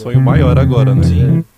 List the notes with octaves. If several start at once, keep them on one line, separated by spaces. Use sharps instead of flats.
C3
E3
E2 D3
C3
C3
F2 E3
C3
E3